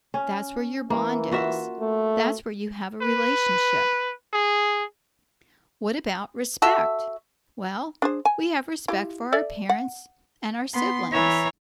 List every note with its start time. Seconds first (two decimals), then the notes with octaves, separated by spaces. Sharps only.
0.14 C#4
0.90 E3 A#3
1.32 F4 F#4 E5
1.79 A3
3.02 B4
4.33 G#4
6.62 F#4 A4 E5
8.02 D4 G#4 C5
8.25 G#5
8.88 E4 F4 G4
9.32 A4 D5 E5
9.69 F#5
10.73 B3 C6
11.11 E3 C#5 A#5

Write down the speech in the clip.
That's where your bond is. That's where you have a relationship. What about respect? Well, we have respect for our parents and our siblings.